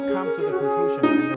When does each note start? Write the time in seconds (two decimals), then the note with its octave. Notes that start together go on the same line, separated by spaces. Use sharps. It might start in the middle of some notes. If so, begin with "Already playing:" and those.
Already playing: C#4
0.09 G#4
0.25 A#4
0.40 G#4
0.51 F#4
0.61 G#4
1.03 D#4